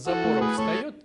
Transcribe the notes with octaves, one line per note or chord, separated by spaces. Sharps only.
E4 F#4 A4
A3
A3 G#4 B4
A3 A4 C#5